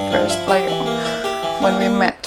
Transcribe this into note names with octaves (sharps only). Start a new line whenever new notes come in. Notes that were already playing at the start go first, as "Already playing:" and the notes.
Already playing: G2
F3
E4
G4
E3
A#3
E4
G4
E3
A#3
A#3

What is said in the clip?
first like when we met